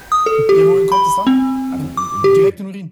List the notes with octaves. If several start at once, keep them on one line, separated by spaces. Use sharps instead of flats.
D#6
A4
G4
B5
C4
D6
G4